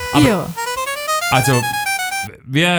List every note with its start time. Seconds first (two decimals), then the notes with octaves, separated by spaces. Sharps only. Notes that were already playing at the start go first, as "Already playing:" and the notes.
Already playing: B4
0.57 A#4
0.66 B4
0.77 C5
0.86 C#5
0.95 D5
1.08 D#5
1.21 F5
1.34 G5
1.44 G#5
1.53 A5
1.62 G#5
1.73 G#5
1.86 G5
1.99 F#5
2.11 G5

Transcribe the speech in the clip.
Aber ja. also, wie